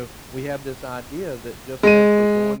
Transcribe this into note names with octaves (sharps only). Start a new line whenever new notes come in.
G#3 D#7